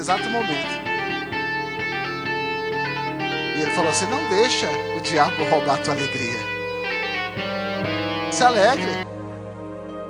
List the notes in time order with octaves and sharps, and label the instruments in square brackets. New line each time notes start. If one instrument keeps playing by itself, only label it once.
[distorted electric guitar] F#4
G4
G4
E4
D4
A4
G4
G4
A4
A4
G4
A4
A4
A4
B4
A4
G4
A4
A4
A4
B4
B4
D4
B4
G4
A4
G4
F#4
G3
E3
F#3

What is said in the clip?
exato momento. E ele falou assim: não deixa o diabo roubar a tua alegria. Se alegre.